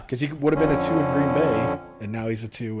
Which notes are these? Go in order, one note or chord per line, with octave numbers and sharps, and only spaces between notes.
F2 D3 C#4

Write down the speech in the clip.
because he would have been a two in Green Bay, and now he's a two